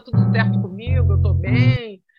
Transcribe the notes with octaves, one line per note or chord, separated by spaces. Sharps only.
A#2 F#3 G3
F1
A1 B2